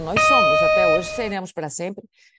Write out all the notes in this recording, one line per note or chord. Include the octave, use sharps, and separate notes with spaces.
D#5